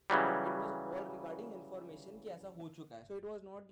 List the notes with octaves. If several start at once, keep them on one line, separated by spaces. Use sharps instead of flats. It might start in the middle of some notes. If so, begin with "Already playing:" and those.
C#3 E3 F#3 G3